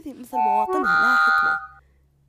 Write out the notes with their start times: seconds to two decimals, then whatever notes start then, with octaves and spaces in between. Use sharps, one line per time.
0.33 F#5 A5
0.67 F#4
0.83 G5 D#6 F6 F#6